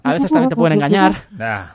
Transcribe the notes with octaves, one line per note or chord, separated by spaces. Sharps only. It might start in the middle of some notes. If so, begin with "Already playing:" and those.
C4
C#4
D#4
A#3
C4
A#3
G#3
G#3
D#4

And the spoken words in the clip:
A veces también te pueden engañar.